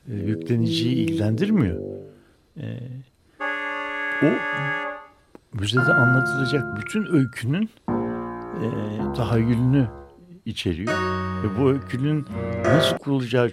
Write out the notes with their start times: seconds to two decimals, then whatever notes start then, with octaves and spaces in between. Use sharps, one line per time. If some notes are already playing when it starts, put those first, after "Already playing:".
0.14 E2
0.58 E3
0.91 E3
1.27 B1
1.63 G1
3.40 D4 G#4 C#5
5.77 A1 D2 F4 F6
7.88 A#1
8.99 C#2
10.87 F#2 D#4 F#4 C#5
12.27 B1 F#2 A#2
12.65 C#2 C3 F3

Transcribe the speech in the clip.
e, yükleniciyi ilgilendirmiyor. E, o müzede anlatılacak bütün öykünün e, tahayyülünü içeriyor. Ve bu öykünün nasıl kurulacağı